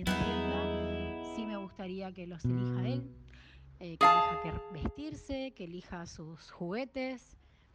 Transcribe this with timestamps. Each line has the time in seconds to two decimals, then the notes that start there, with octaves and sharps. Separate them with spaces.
0.07 E2 F#3 G3 B3 D#4 E4 G#4
2.44 B2
4.01 G#4 F5 A5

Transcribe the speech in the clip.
entienda, sí me gustaría que los elija él eh, que elija qué vestirse, que elija sus juguetes.